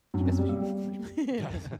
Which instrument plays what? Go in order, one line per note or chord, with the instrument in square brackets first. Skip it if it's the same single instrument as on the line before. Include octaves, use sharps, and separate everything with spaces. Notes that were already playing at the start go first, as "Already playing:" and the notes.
[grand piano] F#2 [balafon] D4
[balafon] C4
B3
[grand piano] G3 [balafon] B3
[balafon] A#3
[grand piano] G3 [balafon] B3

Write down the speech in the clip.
Ich auch nicht. Deswegen.